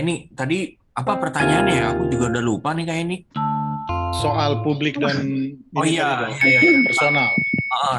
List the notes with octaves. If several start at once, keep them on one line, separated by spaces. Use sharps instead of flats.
C4
D#2 C3 D#3 F4 G#5
D2 A5 E6
F2 F4
A2
C#7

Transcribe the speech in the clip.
ini tadi apa pertanyaannya ya? Aku juga udah lupa nih kayak ini. Soal publik dan Oh iya, Dok. iya, iya. personal. Ah,